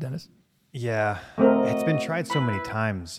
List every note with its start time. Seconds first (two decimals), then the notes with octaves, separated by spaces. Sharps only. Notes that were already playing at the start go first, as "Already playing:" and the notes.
1.38 A3 C4 E4 F#4 A#4 D#5
2.30 E4 B4 B5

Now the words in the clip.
Dennis? Yeah, it's been tried so many times.